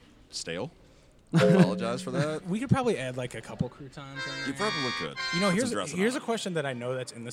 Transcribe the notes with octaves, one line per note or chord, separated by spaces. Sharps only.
F#3 G#4 C5
E4 A#4 C5
B3 G#4 C5 A#5 C#6 D6
F#4 C5 F5 G5 C6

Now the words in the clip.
stale. I apologize for that. We could probably add like a couple croutons in there. You probably could. You know, Put here's some here's on a question that I know that's in the